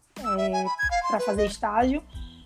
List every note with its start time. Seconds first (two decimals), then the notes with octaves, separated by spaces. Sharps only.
0.24 E6
0.37 E5
0.53 G#5
0.65 B5
0.79 G#6
0.91 F5
1.03 C6
1.19 B4
1.37 D#5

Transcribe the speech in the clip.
é, para fazer estágio.